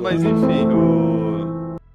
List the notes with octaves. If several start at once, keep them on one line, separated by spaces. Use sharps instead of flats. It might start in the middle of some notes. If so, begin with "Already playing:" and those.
E3
A3
C4
A3
E3